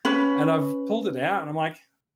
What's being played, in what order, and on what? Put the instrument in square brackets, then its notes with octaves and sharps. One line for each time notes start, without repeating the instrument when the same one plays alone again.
[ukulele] C#4 B4